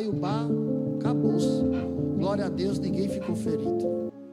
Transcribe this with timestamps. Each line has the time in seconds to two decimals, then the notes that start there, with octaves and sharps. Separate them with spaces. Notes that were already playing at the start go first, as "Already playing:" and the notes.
0.12 D3
0.31 D3
0.50 A3
0.67 C4
0.86 D3
1.05 D3
1.23 A3
1.42 C4
1.60 F2
1.79 F2
1.98 D3
2.16 G3
2.35 F2
2.54 F2
2.72 D3
2.91 G3
3.09 C5
3.28 A2
3.46 A3
3.65 F4
3.84 C5